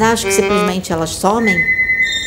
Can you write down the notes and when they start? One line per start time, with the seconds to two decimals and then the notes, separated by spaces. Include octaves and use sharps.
0.24 G3
0.41 G3
0.49 G#3